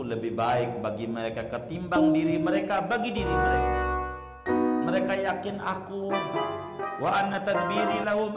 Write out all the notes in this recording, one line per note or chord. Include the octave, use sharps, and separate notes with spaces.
D#4
C2 B3 D4 F#4 A#4
B3 D#4 F#4 A#6
E4 F#4 D5 G5 B5 D6
E4 F4 G4 G#4 B5
G4 D#5
F4 C5 D#5 F5 A#5
D#4 E4 G4 C5 F5 E6
E4 G4 F5 C6